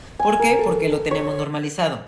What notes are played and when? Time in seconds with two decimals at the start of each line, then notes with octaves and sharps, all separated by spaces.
0.19 G#5
0.39 A#4
0.59 A4
1.11 C#5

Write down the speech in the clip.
¿Por qué? Porque lo tenemos normalizado.